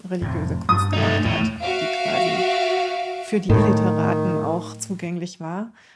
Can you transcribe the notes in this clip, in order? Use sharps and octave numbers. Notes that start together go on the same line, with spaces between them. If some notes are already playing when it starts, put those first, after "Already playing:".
F2 A2 C3
G2 D#6
A3 D#4
E2 A2
F#4 E5 F5 D7
A2 D#3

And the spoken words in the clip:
religiöse Kunst gemacht hat, die quasi für die Illiteraten auch zugänglich war.